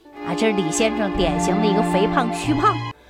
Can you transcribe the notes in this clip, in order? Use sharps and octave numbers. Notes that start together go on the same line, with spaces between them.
D4 F4 G#4
F3 G4 A4 F5
A#2 G#5 B5 C6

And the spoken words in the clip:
啊，这是李先生典型的一个肥胖虚胖。